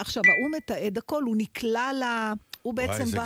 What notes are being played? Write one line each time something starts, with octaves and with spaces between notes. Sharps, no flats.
B6 D7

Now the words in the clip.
עכשיו, ההוא מתעד הכל, הוא נקלע ל... הוא בעצם וואי, זה בא...